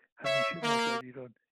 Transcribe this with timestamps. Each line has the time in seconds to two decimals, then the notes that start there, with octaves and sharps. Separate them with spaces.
0.25 C#5 E5
0.62 A#3